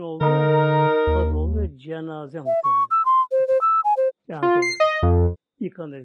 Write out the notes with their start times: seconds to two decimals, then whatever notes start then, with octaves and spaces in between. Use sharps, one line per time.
0.21 D3 D#4 A#4
1.07 D#2
2.46 E5
2.64 C#6
2.91 E6
3.05 C6
3.31 C5
3.48 C5
3.61 E6
3.84 G#5
3.97 C5
4.43 F4
4.62 C7
4.80 D#5
5.03 F2